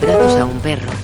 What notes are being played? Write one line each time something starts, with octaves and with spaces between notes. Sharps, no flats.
A4
D#5
G#4
B3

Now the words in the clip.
brazos a un perro.